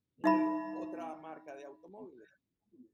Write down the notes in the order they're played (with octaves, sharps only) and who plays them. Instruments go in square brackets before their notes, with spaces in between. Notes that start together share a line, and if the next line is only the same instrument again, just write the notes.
[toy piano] D#4 E5 B5